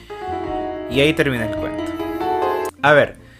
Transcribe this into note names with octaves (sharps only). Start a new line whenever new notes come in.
G#4
F#4
E4
D#4 F#4
E4
D#4
D#4
E4
E4 G#4
F#4 A4
G#4 C5